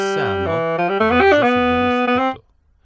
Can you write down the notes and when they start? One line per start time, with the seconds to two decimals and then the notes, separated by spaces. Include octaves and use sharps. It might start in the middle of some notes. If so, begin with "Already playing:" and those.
Already playing: G3
0.46 E3
0.78 F3
0.89 G3
1.00 A3
1.11 B3
1.21 G4
1.32 D4
1.43 B3
2.07 B3
2.18 C4